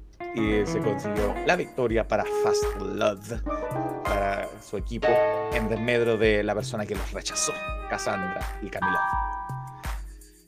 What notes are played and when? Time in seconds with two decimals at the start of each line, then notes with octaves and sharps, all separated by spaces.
0.20 F4
0.38 C#3
0.52 B3
0.67 E3
0.84 C#4
1.04 G#3
1.18 B3
1.36 F4
2.24 G#4
3.46 D4 D#4 D5 D#5 D6
3.63 B4 A5
3.75 D#4 E4 G#4 G5
3.89 F#4
4.05 C#5 D#5 F5 C6 D#6
5.02 A2 A4 D#5 F#5
5.76 F4
7.30 G3 D#5 D#6
7.79 G4
8.82 G5 A#5 B5 D6 G6 G#6